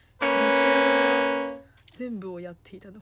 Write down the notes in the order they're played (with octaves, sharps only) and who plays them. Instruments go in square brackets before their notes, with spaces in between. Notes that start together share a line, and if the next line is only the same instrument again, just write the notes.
[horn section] A#3 C#4 B4